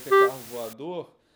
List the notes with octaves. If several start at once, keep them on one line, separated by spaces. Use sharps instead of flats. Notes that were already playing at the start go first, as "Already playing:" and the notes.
G4